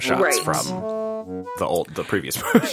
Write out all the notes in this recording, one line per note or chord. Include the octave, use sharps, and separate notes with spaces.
C3
F#4
D#3
F#3
A3
F#2
B4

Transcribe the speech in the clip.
shots Right. from the old the previous movie.